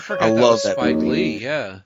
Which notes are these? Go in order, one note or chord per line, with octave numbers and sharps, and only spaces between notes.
C#5
D#2